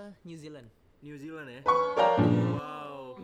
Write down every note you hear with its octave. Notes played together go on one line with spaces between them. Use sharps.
B4 B5 C#6
A#4 C#5 D5 F5 G5 A#5
G2 A#2 C#3 F3